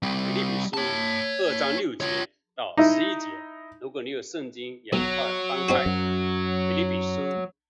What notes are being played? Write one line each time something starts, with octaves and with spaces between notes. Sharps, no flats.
G3 C4
C#5 A5
F4 C#5
D#4 E4
B1 F#3
C4 D#4 F#4
F#2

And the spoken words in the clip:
腓立比书二章六节到十一节，如果你有圣经，也很快翻开腓立比书